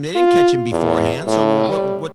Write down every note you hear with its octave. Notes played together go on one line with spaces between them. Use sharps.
F4
E2
A2
G3